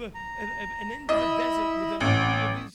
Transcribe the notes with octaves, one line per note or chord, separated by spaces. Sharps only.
A#5
E4 D#5 B5 E6
A1 F#5